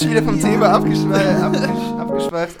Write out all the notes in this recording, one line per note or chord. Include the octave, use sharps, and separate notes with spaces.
D#3
G#3 D#4 F#4
D#3
G#3 D#4 F#4
A#3
C#4 G#4